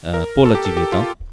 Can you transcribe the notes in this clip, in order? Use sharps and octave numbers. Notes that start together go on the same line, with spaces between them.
A#4
A4
G4
A4
G4
F4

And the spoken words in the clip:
pour le tibétain.